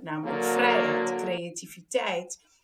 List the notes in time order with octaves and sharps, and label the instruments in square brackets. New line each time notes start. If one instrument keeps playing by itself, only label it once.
[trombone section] D3 F#3 A#3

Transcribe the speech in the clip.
namelijk vrijheid, creativiteit,